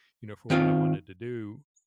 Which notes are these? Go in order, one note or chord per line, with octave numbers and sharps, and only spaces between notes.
D#3 C4 F4 F5